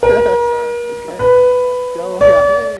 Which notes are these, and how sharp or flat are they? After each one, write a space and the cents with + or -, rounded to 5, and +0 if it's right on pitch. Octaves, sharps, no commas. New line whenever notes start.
A#4 +40
B4 +10
D5 -40